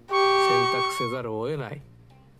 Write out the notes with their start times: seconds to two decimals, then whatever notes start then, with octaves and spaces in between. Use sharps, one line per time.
0.11 G4 C#6